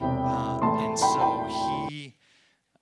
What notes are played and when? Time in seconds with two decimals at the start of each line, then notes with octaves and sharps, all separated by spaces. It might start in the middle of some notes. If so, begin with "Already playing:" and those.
Already playing: E1 E2 C3 G5 B5
0.62 A2 E3 A3 E4 A5 C6
1.01 G5 B5
1.21 G5 B5